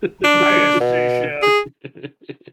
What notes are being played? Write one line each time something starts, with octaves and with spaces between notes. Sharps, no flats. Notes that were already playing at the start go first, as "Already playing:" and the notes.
D4
B2
G#4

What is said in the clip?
ISG ship.